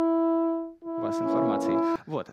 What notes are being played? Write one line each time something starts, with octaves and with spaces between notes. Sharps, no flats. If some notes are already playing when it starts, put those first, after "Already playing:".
Already playing: E4
E4
E3 A#3 C#4
E4